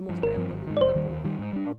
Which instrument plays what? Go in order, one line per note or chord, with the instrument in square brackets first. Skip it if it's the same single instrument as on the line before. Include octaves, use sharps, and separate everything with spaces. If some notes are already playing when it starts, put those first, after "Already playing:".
[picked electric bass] G2 F3
[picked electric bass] G#1 [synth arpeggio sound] A#4
[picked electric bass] G2 F3 C4
G#1
G#2 D#3
[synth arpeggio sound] D5
[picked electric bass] F1 [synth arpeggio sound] C5
[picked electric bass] D#2 D#3 G3
D#2
D#3 G3
G#2
G3 D4